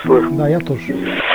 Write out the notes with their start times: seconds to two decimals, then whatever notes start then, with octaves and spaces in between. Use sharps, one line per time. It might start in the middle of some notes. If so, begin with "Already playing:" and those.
0.04 E3 B3 E4
0.88 F#3 C#4 E4 G4 A#4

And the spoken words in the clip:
слышу. Да, я тоже.